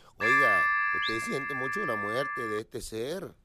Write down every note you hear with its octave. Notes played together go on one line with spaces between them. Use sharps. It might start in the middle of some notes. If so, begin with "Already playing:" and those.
D6 G#6 A6 C7 D7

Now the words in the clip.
oiga, ¿usted siente mucho la muerte de este ser?